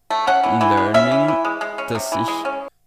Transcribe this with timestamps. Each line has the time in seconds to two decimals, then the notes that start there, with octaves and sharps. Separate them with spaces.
0.10 A3
0.27 C#4 F#5
0.43 E3
0.61 E3
0.77 G#3
0.94 C#4 E5
1.11 E3
1.28 E3
1.45 G#3
1.61 G#3
1.78 C#4
1.95 C3
2.12 E3
2.28 G#3
2.45 C#4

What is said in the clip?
ein Learning, das ich